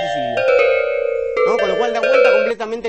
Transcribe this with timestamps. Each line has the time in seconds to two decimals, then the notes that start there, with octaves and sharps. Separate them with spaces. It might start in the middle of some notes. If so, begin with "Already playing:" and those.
Already playing: D5 E5 F5 G5
0.37 C5 D5
0.48 B4 C#5
0.59 A#4 C5
1.37 A4 B4
1.59 D5 E5
2.03 C5 D5
2.14 B4 C#5
2.25 C5 D5